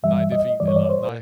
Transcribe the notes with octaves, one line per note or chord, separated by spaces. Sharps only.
G2 E3 G3 E5
D#5
G2 E3 G3 D5
C#5
D5
C5